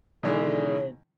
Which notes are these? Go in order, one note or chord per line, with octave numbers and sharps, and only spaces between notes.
B2 D#3 E3 G#3